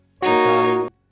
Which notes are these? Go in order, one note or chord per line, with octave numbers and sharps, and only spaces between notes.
A#3 D#4 F#4 A#4 C#5